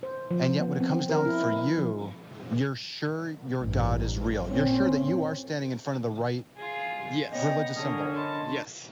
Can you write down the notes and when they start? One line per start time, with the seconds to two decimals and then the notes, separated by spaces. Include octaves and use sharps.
0.03 C5
0.31 F3
0.60 B3
0.80 C4
1.09 A#4
1.26 E4
1.78 F3
3.60 A1 G2
4.49 A#2 C4 C#4
6.56 F4 G#4
7.32 B3 C#4 D5 D#5 G5 A#5
7.76 F#2 D3 C#4 A5 D#6
8.16 D#5 A5 B5 C6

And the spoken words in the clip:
And yet when it comes down for you, you're sure your God is real. You're sure that you are standing in front of the right Yes. religious symbol. Yes.